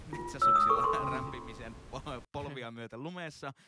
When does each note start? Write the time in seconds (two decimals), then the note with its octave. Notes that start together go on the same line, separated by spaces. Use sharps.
0.13 F4
0.42 C#5 E6
0.56 D#6
0.70 A4 C#6
0.84 C6
0.99 C#4
1.27 F4